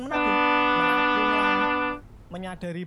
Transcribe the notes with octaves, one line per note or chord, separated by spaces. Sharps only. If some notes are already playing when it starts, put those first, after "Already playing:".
B3 D4